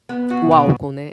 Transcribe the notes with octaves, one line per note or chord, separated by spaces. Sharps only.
B3
F#4
B2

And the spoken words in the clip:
o álcool, né?